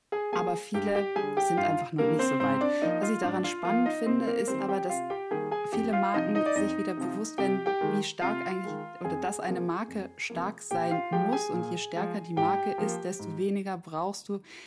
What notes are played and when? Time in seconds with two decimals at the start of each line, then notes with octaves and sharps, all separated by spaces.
0.12 G#4 G#5
0.32 G3 A#3 G#4 G#5
0.74 G2 G4 G5
0.95 G4 G5
1.16 D3 G3 G#4 G#5
1.37 G4 G5
1.57 G2 F4 F5
1.98 D3 G3 A#3 A#4
2.19 C4 C5
2.40 G#2 C4 C5
2.61 D4 D5
2.82 F3 A#3 D#4 D#5
3.03 F4 F5
3.23 G#2 D4 D5
3.44 F4 F5
3.65 F3 A#3 F4 F5
3.86 D#4 D#5
4.06 C3 C4 C5
4.27 A#3 A#4
4.47 D#3 G3 A#3 C4 C5
4.68 G4 G5
4.89 C3 F4 F5
5.10 G4 G5
5.31 D#3 G3 A#3 G#4 G#5
5.51 G#4 G#5
5.72 F2 G4 G5
5.93 F4 F5
6.14 C3 F3 D#4 D#5
6.35 D#4 D#5
6.46 D5
6.56 F2 D#4 D#5
6.97 C3 F3
7.38 C3 G4 G5
7.66 G4 G5
7.81 D#3 G#3
8.21 C3 F4 F5
8.64 D#3 G#3
9.05 F2 G#4 G#5
9.46 C3 F3 A#3
9.88 F2
10.30 C3 F3 A#3
10.71 A#2 G4 G5
10.91 F4 F5
11.12 F3 G#3 G4 G5
11.33 G#4 G#5
11.54 A#2
11.95 F3 G#3
12.36 G#2 G4 G5
12.78 F3 A#3
13.19 G#2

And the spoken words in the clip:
aber viele sind einfach noch nicht so weit. Was ich daran spannend finde, ist aber, dass viele Marken sich wieder bewusst werden, wie stark eigentlich oder dass eine Marke stark sein muss. Und je stärker die Marke ist, desto weniger brauchst du